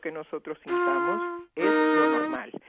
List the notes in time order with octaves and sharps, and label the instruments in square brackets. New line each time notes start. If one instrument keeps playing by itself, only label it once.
[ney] F4
[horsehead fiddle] D#4 [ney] A#4